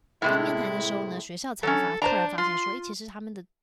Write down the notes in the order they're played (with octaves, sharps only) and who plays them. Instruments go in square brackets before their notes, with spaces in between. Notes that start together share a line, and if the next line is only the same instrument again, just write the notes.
[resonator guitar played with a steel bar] A2 C3 G#3 [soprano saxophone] E4
[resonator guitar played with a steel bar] F#3 C#4 [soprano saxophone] A4
[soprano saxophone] D4 [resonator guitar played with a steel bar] C5 A5 A#5
[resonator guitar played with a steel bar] F4 [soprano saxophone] C6